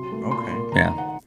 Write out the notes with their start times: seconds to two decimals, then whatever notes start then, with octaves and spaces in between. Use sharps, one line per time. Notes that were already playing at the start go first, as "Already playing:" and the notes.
Already playing: C3 F#3 C6
0.12 A3
0.31 A#2 C6
0.51 A#3
0.72 D#3 A#5
0.92 D#4
0.98 F#5